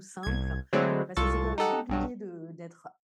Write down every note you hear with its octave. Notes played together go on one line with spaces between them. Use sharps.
C2 G#6
D3 F#3 G#3 A3 C4 E4
C2 F4 A4 C#6 A6
D#4 G4 A4 F#5
B1 G2 F#3